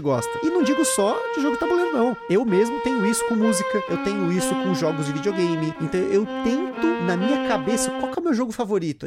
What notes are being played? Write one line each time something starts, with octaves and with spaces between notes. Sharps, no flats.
A#4
C5
A#4
A#4
C5
C#4
C4
C#4
E4
C#4
C4
A#3
C4
C4